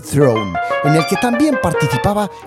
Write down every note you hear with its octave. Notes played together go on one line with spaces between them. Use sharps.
D5
C6
F5
C#5
F5
D6
G#5
D5
C5
A#4
A5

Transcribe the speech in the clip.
Throne, en el que también participaba